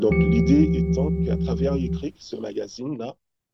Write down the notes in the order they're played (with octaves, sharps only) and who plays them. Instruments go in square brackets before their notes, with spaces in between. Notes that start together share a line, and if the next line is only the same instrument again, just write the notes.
[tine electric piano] D2 E3 F3 G4 C#7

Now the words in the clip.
donc, l'idée étant qu'à travers Écric, ce magazine-là,